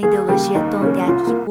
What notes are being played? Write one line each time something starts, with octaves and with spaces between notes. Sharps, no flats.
D#2 G#4
C#3 G3 A#3 G4
D#2 D#4
C#3 G3 A#3 C#4
C2 F4
A#3